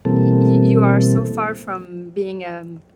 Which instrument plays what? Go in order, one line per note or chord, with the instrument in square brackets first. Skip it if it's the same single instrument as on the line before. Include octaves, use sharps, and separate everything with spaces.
[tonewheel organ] B2 E3 G3 A#3 C4 A4